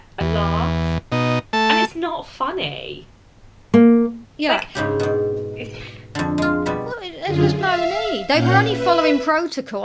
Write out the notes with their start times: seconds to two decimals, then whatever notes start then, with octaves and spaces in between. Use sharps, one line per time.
0.21 E2
1.12 B2 D#4
1.53 A3 A5
3.74 A#3
4.75 G#2 C#3 G4
5.00 G#2 B2
6.15 F2 D3
6.38 G#3 F4
6.66 B2 G3 B5
7.24 F#2 D3 F4 G#4
7.55 E5 F5
8.31 A#2 C#4 F5 F#5 G6
8.67 B4 E5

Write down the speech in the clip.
a laugh and it's not funny Yeah. like Well, there's just no need. They were only following protocol.